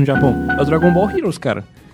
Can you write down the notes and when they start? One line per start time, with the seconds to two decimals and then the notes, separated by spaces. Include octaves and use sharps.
0.14 D#2 C#3 F3 G#3 B3 F#5 F#6
0.48 F#5 F#6
0.82 G5 G6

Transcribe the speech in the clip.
no Japão, é o Dragon Ball Heroes, cara.